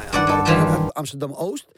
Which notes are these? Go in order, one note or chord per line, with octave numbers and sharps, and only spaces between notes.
G2 D5 F#5
G2 A4
D#3 E3 G3 F4 G4 A5